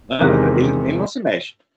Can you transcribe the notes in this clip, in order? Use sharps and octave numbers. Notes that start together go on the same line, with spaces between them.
E2 C3 D#3 G#3 A#4